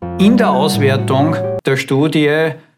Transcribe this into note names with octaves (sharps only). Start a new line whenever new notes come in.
F2
G3
F#5
G6
A2
F#4
C#5
G4